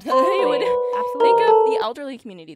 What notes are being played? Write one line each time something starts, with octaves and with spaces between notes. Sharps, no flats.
C5 C6
A#4 B4 D5 F#5 B5
B4 B5
B4 B5
G4 A#4 C5 D#5 A#5
A4 A5